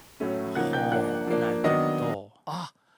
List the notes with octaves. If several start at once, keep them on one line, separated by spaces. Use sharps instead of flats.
A2 F#3 A3 C#4
C#3 F3 A#3 D#4 F#5 F#6
G5 G6
F3 A#3 D4 F#5 F#6
F3 A#3 D4
D#3 F#3 B3 D4 D#5 D#6